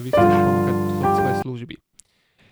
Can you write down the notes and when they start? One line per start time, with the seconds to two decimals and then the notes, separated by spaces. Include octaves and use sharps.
0.13 D5
0.17 G2 D3 F3 F4 F5
1.03 G4 G5
1.18 G4 G5